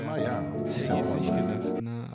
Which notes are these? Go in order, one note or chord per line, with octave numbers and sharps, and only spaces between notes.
G2 D3 A3 D#5
A#2 F#3 A3
D#5
F#2 F#3 A3 C4 F#5
A#2 F#3 A3
A#3 D4